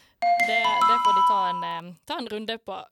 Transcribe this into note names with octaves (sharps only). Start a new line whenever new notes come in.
F5
C7
B5
E6
B5